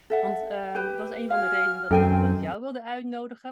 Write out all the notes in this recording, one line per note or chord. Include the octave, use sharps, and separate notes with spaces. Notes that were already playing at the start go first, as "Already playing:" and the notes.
A4 E5 F#5
G4 B4
F#4 F5 G#5 F6
F#2 D#3 C4 A4 G5 G#5